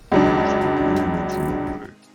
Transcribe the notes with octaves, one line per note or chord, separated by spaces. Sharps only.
C#2 F#3 D4